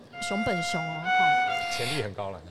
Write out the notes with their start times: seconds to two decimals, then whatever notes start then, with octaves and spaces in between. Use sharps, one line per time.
0.15 F5
1.04 F#5
1.49 F5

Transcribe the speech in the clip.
熊本熊哦，哈。潜力很高了。